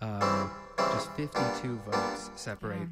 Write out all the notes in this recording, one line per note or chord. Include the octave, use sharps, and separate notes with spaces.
C#3 E3 G3 C4 E4
C#3 E3 G3 C4 E4
A#2 G3 B3 D4
A#2 G3 B3 D4